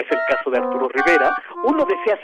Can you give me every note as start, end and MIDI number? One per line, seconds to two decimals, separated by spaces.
0.10 0.40 76
0.10 0.40 82
0.10 0.40 89
0.53 0.83 59
0.53 0.83 60
0.98 1.37 78
0.98 1.37 79
0.98 1.37 85
0.98 1.37 86
0.98 1.37 90
0.98 1.37 91
1.55 2.05 65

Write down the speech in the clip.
es el caso de Arturo Rivera, uno desea